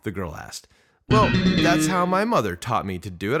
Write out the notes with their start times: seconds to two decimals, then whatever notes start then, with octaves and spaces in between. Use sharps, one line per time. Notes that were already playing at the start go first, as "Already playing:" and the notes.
1.11 B2
1.22 A#2
1.34 F#3
1.46 F#3
1.57 D#3